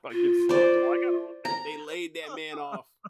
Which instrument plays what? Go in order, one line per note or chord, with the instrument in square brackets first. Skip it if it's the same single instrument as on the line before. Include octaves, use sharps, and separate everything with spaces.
[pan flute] F4
[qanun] C5 D5
A#5